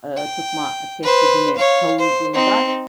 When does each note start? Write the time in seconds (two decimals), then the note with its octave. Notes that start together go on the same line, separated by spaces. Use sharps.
0.17 G5
1.03 B4 C5
1.56 C#5 F5
1.99 C5
2.34 C4 D#4